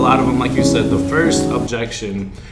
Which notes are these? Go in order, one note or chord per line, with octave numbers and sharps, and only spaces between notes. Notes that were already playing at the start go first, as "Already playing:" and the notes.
Already playing: C#2 C3 E3 G#3 C#4
C#2
C3 E3 G#3 C#4
F#2
D#3 G#3 C#4 F#4